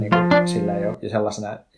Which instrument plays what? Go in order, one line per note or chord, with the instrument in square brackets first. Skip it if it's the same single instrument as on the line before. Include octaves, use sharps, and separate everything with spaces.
[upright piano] F3 [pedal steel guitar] F4
[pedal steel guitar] D4